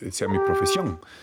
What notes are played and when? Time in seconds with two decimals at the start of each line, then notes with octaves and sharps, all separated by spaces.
0.21 A4
0.27 A#5
0.33 G4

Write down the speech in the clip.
sea mi profesión.